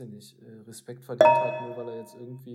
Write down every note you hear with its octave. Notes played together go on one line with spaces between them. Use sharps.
D#5 A#5